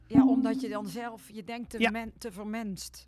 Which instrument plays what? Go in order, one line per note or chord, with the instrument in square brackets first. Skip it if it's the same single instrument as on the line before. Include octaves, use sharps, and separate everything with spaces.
[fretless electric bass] C4 C#4